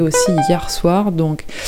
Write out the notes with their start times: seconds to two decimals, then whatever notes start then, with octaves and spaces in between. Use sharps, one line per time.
0.14 B4
0.26 D#5
0.38 G5